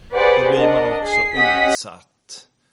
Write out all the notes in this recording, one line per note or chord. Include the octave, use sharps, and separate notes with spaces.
G4 G#4 B4 C5 D5 F#5
D4 A#4 D#5 F#5
G#4 C7
C#4 G4 D#5 F#5 D#6 B6